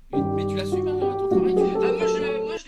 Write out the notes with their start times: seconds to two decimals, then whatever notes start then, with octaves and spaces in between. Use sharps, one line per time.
0.13 G2 D#3 G3 G4
0.72 F#4
1.02 G4
1.31 A2 F#3 F#4
1.56 G#4
1.61 G4
1.75 A4
1.88 A#4
2.01 A4
2.19 A4